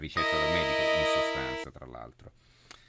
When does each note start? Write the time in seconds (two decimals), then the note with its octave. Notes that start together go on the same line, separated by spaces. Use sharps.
0.17 E4 A#4 D#5